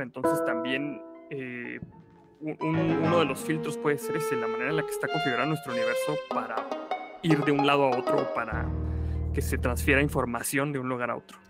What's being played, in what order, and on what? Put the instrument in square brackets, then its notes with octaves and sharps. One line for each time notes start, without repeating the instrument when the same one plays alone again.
[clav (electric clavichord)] E4 B4
[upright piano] B5
A1 F#3 C#5
G#3 C4 E4 G#4
G#2 E3 C4 D#5 C6 D6
[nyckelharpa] A#3
A4
G#4
F5
[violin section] C5
[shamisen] B3
C#4
D#4
F#5
G#4
G#4
G#5
F#4
D#4
C#5
[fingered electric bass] D#1 A#1 D#3 [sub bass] D#2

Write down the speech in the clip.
Entonces también eh, uno de los filtros puede ser ese, la manera en la que está configurado nuestro universo para ir de un lado a otro para que se transfiera información de un lugar a otro.